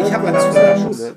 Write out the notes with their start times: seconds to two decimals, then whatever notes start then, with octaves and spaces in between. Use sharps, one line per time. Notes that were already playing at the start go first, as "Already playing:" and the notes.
Already playing: E3 G3 B3
0.33 C#5
0.56 D5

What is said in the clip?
ich hab an der Förderschule muss,